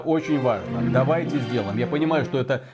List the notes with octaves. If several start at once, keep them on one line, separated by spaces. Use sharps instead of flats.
G4 C5
C3 E3 F3 A#3
D4 F#4 F5 G5 G6
F3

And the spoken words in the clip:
очень важно. Давайте сделаем. Я понимаю, что это